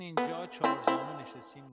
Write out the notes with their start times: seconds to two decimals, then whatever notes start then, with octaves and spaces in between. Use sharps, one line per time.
0.17 B3
0.64 C4 E4
0.87 C4 E4